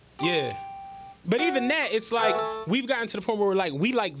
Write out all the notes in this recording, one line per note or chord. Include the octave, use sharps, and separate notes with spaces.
G4 C6
F#4
D6
A4 B4 E5 F#5 G#5 C#6
A3 A4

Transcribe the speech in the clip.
yeah. But even that, it's like we've gotten to the point where we're like we like